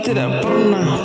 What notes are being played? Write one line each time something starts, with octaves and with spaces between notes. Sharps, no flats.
C3
F3 G#3 C4
C3